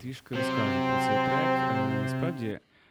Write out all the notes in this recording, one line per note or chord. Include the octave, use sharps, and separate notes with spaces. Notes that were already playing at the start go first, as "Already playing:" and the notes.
C3 F#3 C4 C5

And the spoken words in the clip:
трішки розкажу про цей трек. Е, насправді